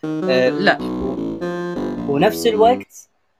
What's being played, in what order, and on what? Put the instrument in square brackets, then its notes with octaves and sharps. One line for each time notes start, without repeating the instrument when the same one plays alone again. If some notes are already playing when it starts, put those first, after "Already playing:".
[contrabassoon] D#3
F#3
D3
B1
A1
F3
G1
A#1
E2
G2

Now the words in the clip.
لا. و... ونفس الوقت